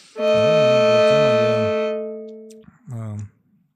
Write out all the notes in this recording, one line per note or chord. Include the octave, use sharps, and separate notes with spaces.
A3 D#5